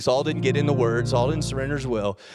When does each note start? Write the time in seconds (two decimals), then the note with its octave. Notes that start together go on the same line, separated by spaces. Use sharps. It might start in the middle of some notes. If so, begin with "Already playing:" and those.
0.11 A#1 D3 F3